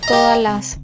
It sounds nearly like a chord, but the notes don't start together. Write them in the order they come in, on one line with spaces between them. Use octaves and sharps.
A#5 D#5 G4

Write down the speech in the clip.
todas las